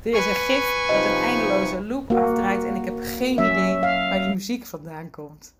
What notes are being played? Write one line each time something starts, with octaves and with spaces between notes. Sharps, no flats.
B4 G#5 C#6
C3 F3 D#4 D#5
A#3 F#4
F#3 C#4 E5
F5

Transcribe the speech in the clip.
Er is een gif dat een eindeloze loop afdraait en ik heb geen idee waar die muziek vandaan komt.